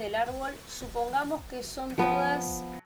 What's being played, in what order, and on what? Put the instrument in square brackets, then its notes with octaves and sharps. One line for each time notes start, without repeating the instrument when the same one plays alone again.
[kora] F3 B3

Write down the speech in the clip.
del árbol, supongamos que son todas